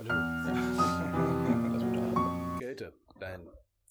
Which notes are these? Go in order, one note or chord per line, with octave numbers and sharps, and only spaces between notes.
E2 F6
B2 F#3
F2 D#6
C3 E3
A#2
F#3
F2 C#6